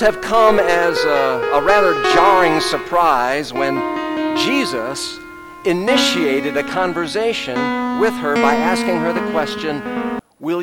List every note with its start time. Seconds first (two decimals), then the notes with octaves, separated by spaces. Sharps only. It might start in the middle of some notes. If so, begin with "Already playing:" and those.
Already playing: F#4
0.37 F#4
0.47 A#4
0.57 G#4
0.76 A#4
0.96 B4
1.16 A#4
1.43 G#4
1.69 G#4
1.96 G#4
2.04 F#4
2.11 F4
2.20 F#4
3.56 F4
3.76 D#4
3.96 D#4
4.17 D#4
4.36 F4
5.87 B3
5.96 C#4
7.56 B3
8.36 A#3
9.16 G#3
9.86 B3
9.96 A#3